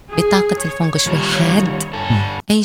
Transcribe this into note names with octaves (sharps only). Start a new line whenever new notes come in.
G#4
C#5
D#3 G3 F4
G2 D3 A4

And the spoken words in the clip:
بطاقة الفونغ شوي حاد أي